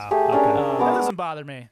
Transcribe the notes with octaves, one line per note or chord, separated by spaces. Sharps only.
A3 G4 G#4
C#4 D4 G#4 A#4
G#3 B3 A#5 D6